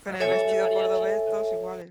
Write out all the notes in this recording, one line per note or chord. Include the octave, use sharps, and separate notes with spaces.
A4 C#5 E5 G#5